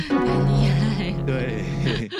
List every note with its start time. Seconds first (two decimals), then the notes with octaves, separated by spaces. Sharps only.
0.10 B3 C#4 F#4 B4
0.27 D#1 C#3
0.53 F1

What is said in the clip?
太厉害了。对，